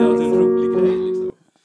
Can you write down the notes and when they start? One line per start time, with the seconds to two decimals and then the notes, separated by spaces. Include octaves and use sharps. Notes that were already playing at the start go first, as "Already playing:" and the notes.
Already playing: F#3 A#3
0.32 F#3
0.74 F#3